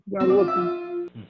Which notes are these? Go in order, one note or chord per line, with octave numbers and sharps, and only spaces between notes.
C4
D5
F4
E5
F4